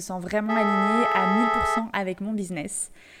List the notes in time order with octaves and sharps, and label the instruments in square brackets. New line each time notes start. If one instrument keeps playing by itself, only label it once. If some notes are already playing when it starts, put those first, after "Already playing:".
[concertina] G#4 A4 E5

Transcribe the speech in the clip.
sens vraiment alignée à 1000% avec mon business.